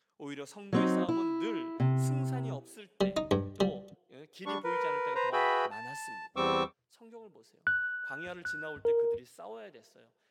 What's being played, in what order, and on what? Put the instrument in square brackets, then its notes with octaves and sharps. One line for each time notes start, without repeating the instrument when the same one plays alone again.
[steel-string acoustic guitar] F#3 C4 D#4
E4
C3
[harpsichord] G3
D#4
G2
G3
[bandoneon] G3 D4 C#6
A#4 B4
B4 C5 A#5
F#4 G#4 B4 E5 G5 B5
A5
E2 G3 C4 C#6 D6 E6
[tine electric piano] F#6
F#6
A#4